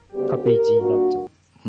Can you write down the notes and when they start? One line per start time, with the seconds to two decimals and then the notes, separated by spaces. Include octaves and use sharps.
0.13 D2 C#3 G3 B3 G4
0.46 A#4
0.80 A#2 G3 A#3 D4 F#4